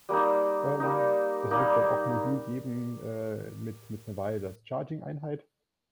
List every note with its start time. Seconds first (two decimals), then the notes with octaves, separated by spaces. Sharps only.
0.09 G3 A#3 D#4
0.80 G3 A#3 D#4
1.51 G3 A#3 D#4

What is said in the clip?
Ähm, es wird wohl auch ein Modul geben äh, mit, mit einer Wireless Charging-Einheit